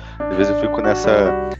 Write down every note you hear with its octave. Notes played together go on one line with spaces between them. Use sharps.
D4
D4
D4
F#4
G3
F#4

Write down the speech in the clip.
Às vezes eu fico nessa.